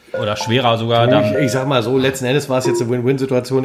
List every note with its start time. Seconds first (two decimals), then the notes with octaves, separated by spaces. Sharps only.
0.14 C5
0.41 A5
1.08 D#5
1.35 C5
2.65 F4